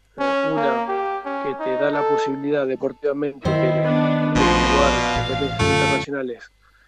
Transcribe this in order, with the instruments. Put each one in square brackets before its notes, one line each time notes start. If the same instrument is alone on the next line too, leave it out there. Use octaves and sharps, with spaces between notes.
[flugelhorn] C#4
A#3
G4
C#4
D#4
A4
[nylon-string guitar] D#3 D#4 C5 [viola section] E4
[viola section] B3 D4
[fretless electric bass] A#1 A3 C#4 [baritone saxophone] B2 [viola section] F3 C6
[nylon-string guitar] D5 [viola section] F5
[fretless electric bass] A1 A#2
[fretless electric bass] F#2 D3 [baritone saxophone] A3 [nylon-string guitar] C#4 F4 A4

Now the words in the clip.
Eh, una que te da la posibilidad deportivamente de, jugar competencias internacionales